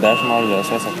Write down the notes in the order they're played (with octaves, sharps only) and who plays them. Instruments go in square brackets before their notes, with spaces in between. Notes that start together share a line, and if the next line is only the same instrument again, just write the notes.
[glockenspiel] C#6 E7 F7